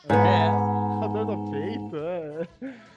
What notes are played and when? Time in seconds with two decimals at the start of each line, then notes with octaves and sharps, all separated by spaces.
0.10 G#2 B3